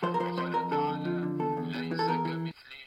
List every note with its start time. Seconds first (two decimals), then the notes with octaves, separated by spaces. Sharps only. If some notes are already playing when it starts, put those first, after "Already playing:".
0.03 F3 C5
0.14 A#4
0.20 F3 C5
0.37 F2 C5
0.54 F2 A#4
0.71 D3 A4
0.88 F2
1.05 F3
1.23 D3
1.40 E2 A4
1.57 E2
1.74 E2
1.91 E3
1.99 A4
2.08 E2 A#4
2.25 E3